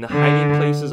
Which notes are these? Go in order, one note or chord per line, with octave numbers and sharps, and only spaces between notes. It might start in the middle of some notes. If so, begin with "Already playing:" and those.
D3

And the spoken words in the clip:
the hiding places